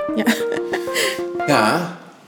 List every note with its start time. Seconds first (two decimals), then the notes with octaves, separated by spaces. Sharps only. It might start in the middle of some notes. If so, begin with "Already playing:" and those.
Already playing: D5
0.09 D#4
0.25 A#4
0.40 A#4
0.56 F4
0.72 F4
0.87 C5
1.03 C5
1.19 F4
1.35 F4 F5
1.50 C5 D6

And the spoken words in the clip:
Ja. ja.